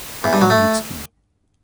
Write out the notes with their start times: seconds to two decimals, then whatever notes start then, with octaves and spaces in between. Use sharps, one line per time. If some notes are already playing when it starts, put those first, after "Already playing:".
0.24 E2
0.33 G2
0.42 F#3
0.50 A3